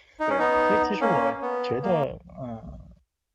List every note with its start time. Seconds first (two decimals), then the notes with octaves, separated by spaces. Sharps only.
0.20 D#4
0.30 C#4
0.39 B3 D#4
1.01 A#3 C#4
1.42 B3
1.83 A#3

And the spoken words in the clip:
对啊，所以其实我觉得，嗯。